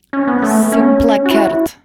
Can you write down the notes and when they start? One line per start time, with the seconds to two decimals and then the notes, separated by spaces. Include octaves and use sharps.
0.13 C#4
0.27 B3
0.42 A3
0.72 C#4
1.26 F#4
1.31 E4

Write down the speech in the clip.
Simpla Kert.